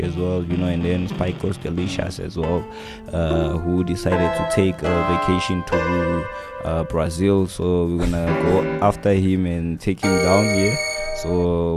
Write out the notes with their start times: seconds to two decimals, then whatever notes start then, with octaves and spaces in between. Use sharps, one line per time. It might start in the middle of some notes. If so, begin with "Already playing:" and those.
0.03 D3
0.50 D#3 G3 C4
0.81 B2 A3
1.10 C3 D#3 F3 G3
1.34 F1
1.77 G1 F#2 C3 C#4
2.43 A3 A4
3.31 F4
4.12 E3 C5 E5 A5 G#6
4.84 D4 G#4 C5 E5 G5 A5
5.72 B4 C5 D5
8.27 D#2 E3 G3 C#4
10.03 G4 A#4 D#5 F6 C#7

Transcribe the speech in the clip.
as well, you know, and then Spikos Delicious as well, uh, who decided to take a vacation to uh, Brazil. So we're gonna go after him and take him down, yeah. So